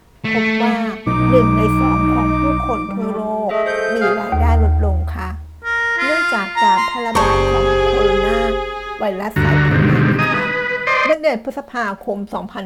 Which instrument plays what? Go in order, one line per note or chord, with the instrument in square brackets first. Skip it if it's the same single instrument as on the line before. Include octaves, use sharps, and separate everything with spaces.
[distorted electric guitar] A3
[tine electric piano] B1 [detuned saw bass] D#4 [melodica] D6
[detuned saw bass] G3
[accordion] A3 [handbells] G#4 D#5 E5
[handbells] A4 C5 [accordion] G6
[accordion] B2 G#4 [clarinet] F5
[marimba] D#2
[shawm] A#4
F4
A#5
C6
[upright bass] F#1 A#3 [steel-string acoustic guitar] G4 C5 [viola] G#4 [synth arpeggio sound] D5 A5 C#6
[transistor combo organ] D2 G2 D3 F#4 A#5
B2 D3 D#3 G3 G#3 C4
D#5 G#5 A#5 D#6
B4
C5 D5 D#5 C6